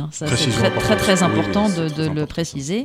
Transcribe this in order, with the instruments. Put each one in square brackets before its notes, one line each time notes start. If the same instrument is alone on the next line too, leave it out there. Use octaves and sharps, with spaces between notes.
[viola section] D3 F#3 C4 G4 D5 G5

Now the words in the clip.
hein. Ça, c'est très, très, très Ah oui, oui, important de, très de le important, préciser.